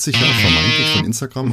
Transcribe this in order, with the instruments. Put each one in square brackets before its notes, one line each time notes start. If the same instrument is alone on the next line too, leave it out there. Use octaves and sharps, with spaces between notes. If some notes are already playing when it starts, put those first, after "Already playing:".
[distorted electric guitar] A#2
D#3
A#2
G#2
D#3